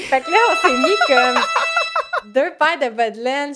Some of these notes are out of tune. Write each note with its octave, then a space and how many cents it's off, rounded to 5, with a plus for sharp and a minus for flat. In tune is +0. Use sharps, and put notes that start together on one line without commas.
E5 +0 E6 +0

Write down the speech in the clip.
fait que là, on s'est mis comme deux paires de bas de laine.